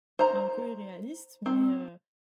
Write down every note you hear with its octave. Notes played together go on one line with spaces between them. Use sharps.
C5 A#5
C4